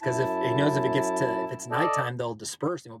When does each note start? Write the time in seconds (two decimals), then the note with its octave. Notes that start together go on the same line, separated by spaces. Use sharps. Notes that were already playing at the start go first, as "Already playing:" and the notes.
0.02 F#2 E4 A5
1.71 A4 D5 D#5 A5